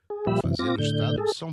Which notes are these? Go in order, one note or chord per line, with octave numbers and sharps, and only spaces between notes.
G#4
A#2 F3 G3 G4 E5 B5
F#2 C3 E3
C4 F4 D6 A#6
A2 D3 G6
G#4 A4